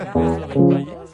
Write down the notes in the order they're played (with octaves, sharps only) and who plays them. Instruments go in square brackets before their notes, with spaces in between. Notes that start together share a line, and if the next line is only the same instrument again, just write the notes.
[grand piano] E2
C#3 F3